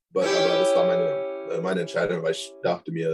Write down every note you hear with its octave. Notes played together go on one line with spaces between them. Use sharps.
C#4 E4 G4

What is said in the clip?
but, aber das war meine, äh, meine Entscheidung, weil ich dachte mir,